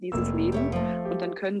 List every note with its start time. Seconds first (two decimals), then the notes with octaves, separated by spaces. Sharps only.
0.12 F1 A#3 E6
0.52 G4 C#5 E5
0.72 F3 A3
1.05 G4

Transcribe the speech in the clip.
dieses Leben und dann können